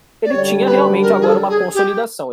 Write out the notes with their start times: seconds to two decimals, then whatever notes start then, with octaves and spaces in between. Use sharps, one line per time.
0.25 D5
0.31 F#2 D3 G3 C#5
0.66 B4
1.02 A#4
1.21 G#4
1.26 A4
1.49 G#4
1.74 G4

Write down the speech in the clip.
ele tinha realmente agora uma consolidação.